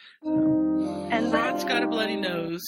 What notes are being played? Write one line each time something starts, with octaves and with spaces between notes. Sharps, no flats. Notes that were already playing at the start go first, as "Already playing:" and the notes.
F2 D#3 G3 C4 D#4
D4 F4
C4 D#4
C3 G3 D4 F4
D#4 G4
D#4 G4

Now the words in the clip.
So, And Ron's then got a bloody nose,